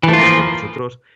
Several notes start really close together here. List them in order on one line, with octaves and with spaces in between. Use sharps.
E3 A3 F4 A#3 F3